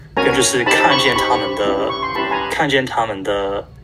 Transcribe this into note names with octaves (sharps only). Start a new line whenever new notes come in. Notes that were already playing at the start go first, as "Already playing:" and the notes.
C#4 F#4 A#4 C#5 G#5 A#5
D#4 G4 C5 A5 B5
B5 C#6
D#4 G4 C5 B5 C#6
C#4 E4 G4 B4
C#6
C6
C#4 E4 G4 B4 A5 B5
G#5 A#5